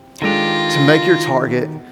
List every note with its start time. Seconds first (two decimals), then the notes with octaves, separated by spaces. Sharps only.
0.22 D#3 G#3 D4 F4 G4 A4 A#6